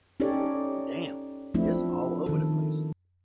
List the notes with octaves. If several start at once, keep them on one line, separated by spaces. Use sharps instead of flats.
C#4 D#4 G4 A4 C#5 D5
F3 A3 C4 D4 E4
D#3 A4